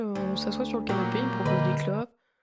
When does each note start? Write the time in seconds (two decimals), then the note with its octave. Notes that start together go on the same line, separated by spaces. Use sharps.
0.15 D2
0.89 A#2 F#3 G3 A#3 G5
1.45 D3 B4 D#5 B5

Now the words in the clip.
On s'assoit sur le canapé, il me propose des clopes,